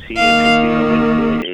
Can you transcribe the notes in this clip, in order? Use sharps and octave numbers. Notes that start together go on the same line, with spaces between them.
D#3 A#3 F5